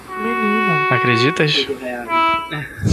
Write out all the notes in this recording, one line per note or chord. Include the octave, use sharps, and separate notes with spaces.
F#4
E4